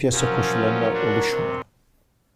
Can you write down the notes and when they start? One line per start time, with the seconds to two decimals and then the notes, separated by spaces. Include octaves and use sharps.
0.12 F3 F#3 C#4 A#4
0.93 D4 F#4
1.29 C3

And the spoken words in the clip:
piyasa koşullarında oluşmuyor.